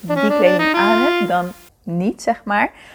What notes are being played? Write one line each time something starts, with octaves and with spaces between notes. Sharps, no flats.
D4
C#4
D4
D4
D#4
F4